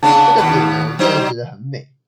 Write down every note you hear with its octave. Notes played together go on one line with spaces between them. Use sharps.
C#3 B3 D4 D#4 G#4
D#2 B2 B4
F#3 D#4 C5